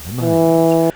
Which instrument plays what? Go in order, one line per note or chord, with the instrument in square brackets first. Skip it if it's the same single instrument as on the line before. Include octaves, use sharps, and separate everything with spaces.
[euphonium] E3